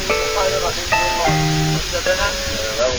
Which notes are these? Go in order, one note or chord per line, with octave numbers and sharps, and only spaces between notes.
A4 B4 D5
D#5 E5 A5
D#3 D#4 G4 F5 G5
C#5